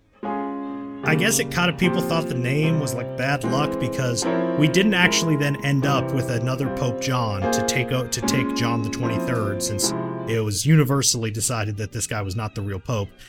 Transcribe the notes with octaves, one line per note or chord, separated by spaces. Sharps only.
G#3 C#4 F4 G#4
C#3 G3 A#3
A#2 F3 C4 G4
C3 G3 C4
E3 G#3 C4
F3 C4 E4 A#4 C#5
G#3 E4 A#4
C3 E3 G3 C4 G4
G3 C4 F4
A#3 F4 G#4 C5
A#2 G#3 C#4
A#2 F3 C4 E4
C3 F3 G#3 E4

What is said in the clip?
I guess it kind of people thought the name was like bad luck because we didn't actually then end up with another Pope John to take to take John the Twenty Third since it was universally decided that this guy was not the real Pope